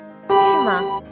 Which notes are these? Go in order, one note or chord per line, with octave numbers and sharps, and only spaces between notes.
G4 B5